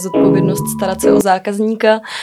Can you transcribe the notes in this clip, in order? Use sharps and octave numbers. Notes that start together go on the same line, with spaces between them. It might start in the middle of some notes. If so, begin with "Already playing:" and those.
Already playing: B5
C#3 E3 G#3
D2
C#3 E3 G#3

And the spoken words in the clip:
zodpovědnost starat se o zákazníka